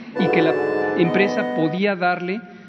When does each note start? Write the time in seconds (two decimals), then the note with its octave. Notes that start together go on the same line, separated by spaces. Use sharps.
0.16 G#2 D3 F#4 B4 A5
1.03 B3 D#5